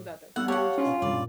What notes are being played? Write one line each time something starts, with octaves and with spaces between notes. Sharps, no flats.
G3 B3 F#5 E6
G4 C#5 F5 F#5 A5
C#4 F4
G2 D5